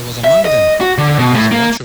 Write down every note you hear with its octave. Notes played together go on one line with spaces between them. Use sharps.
E5
D#5
F#4
D3
B2
A2
A#3